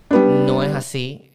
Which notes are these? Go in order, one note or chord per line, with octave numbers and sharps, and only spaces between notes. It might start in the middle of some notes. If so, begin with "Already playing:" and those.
G3 B3 D4